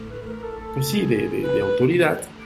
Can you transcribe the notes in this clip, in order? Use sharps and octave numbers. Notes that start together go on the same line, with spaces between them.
B4
B4
A#4
A4
A4
G#4
B4
B4